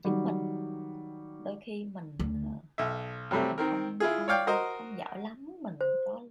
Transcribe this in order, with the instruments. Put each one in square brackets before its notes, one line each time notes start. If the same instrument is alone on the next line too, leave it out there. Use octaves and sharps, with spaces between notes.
[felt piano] D#3 F#3 G3
[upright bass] D2
[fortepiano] B1 E5
C3 F#3 G3 A3 C4
D#3 C4 A#4
E4 F4 G#4
C#5 D5 F5 G5
F#4 A#4 C5 D#5
[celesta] C5